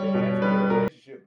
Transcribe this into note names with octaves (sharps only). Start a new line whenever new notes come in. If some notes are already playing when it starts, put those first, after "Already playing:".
Already playing: G3 C#5
B2
G3 B4
B2 A#4